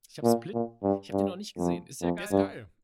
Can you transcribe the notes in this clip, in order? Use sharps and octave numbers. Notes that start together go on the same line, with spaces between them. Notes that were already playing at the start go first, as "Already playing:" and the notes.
A#2
A#2
G2
G2
F2
F2
G2